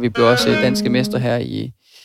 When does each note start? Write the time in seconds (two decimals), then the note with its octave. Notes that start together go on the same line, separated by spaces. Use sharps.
0.15 A#3
0.26 B3
0.39 A#3 C#4
0.50 G#3 D#4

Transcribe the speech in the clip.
Vi blev også øh, danske mestre her i,